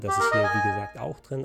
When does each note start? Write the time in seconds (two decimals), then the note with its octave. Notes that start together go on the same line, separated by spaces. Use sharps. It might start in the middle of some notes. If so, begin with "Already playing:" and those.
0.08 G4
0.20 A#4
0.32 D#5
0.44 G#5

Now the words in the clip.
Das ist hier, wie gesagt, auch drin.